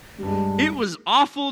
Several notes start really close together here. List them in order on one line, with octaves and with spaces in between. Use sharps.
G3 G2 G#3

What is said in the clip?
it was awful.